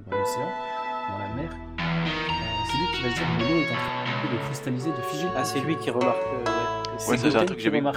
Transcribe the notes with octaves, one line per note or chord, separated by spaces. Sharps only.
B4 E5 A5
E2
D#3
A#5
A#4
F#4
E2
C#5
B1
C#2
F#4 C#5
F#3
E4